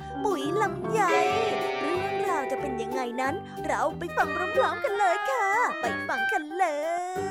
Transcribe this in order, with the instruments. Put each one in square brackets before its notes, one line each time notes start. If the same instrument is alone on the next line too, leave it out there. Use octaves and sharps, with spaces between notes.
[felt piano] C#4 B4
C#2 F3 D#4 G4 G5 G#6
A1 A3 F4 A4 C#6 G6
[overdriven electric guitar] G4 E5 [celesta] G#4 C#5 F#5
[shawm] D#5
D#5
D#6
F4
A#4
G#4
E5
D#5
C#5
G5